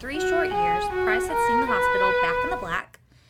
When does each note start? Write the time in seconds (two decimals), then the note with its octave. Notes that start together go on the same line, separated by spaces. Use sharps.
0.15 F#4
0.54 G#4
0.93 F#4
1.32 A#4
1.71 B4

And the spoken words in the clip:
three short years, Price had seen the hospital back in the black